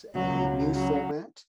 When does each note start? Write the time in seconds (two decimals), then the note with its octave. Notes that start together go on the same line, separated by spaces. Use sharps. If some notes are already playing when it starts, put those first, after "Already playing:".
0.15 C#2 F#3
0.30 C#2
0.44 C#2
0.60 C#2
0.75 C#3 F#3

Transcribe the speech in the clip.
a new format.